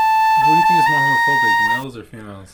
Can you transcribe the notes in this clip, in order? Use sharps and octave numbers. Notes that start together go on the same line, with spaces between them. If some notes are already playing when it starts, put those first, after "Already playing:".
Already playing: A5
A5
A5
A#5
A#5